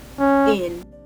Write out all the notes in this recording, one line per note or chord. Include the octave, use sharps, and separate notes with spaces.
C#4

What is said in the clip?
in